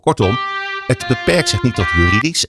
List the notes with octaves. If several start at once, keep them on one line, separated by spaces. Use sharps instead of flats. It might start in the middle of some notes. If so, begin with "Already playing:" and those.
G4
F4
F4
G4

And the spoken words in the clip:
Kortom, het beperkt zich niet tot juridisch.